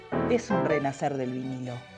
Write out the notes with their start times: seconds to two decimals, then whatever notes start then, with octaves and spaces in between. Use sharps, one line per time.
0.12 E2 B2 A3 C4 E4
0.50 C3 G3 C4 E4 C5
0.70 D5